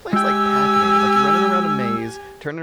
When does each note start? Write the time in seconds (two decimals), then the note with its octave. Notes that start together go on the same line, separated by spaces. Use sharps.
0.13 G#3 G4 G5 G#5 E6